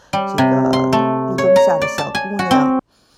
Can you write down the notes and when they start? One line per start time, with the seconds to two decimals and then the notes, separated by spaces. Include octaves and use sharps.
0.13 G3
0.38 C3
0.73 C6
0.93 A3
1.38 C#5
1.56 A#5
1.82 D5
1.98 A5
2.15 G#5
2.39 F#4
2.51 C4